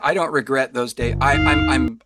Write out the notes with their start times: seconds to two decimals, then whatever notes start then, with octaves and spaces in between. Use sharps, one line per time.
1.01 G1
1.33 D#2 D#4 F5